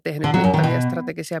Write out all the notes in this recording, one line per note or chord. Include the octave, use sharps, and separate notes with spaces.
D3
F#3
F#2
D#3
B2